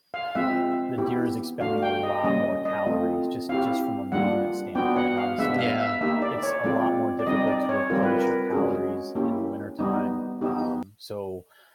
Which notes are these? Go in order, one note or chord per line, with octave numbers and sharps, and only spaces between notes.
F5
G#3 C4 F4 E5
B3 E4 G4
A3 D4 F#4 F5
G5
D#5
G3 A#3 C#4 D#5
D#5
A3 C4 F4
C4 E4 G4 F5
G3 A#3 D4 F4 F#5
B3 D4 F#4 G5
F#5
F5
G#3 B3 D4 E5
F5
E5
A#3 D#4 G4 E5
D5
C#5
G#3 C4 F4 D5
D5
G3 C4 D#4 D#5
D5
C#5
G3 C4 F4 A#4
B4
A#4
G#3 C#4 F#4 G#4
A#3 C#4 E4 G4
G3 B3 D#4
B3 D#4 G4